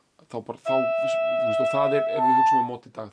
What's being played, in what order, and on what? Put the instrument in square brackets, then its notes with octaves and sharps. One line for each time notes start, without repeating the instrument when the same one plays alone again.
[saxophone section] E5
[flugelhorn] A5